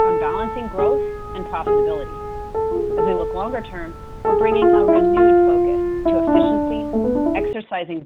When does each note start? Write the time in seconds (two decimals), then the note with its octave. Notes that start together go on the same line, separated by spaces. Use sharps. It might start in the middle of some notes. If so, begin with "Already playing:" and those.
Already playing: A4
0.78 G#4
1.67 G#4
2.54 A4
2.71 F4
2.76 G#4
2.90 G#4
2.98 A4
4.25 A4
4.30 G#4
4.41 A4
4.51 G#4
4.62 F4
4.73 G#4
4.88 E4
4.95 F4
5.17 F4
6.05 E4
6.27 D4
6.34 E4
6.42 D4
6.93 A3
7.04 B3
7.15 D4
7.26 E4
7.37 G#4